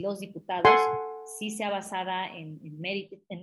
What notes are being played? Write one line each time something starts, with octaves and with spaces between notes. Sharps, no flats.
A4 F#5 G#5 C6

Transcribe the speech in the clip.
los diputados sí sea basada en, en,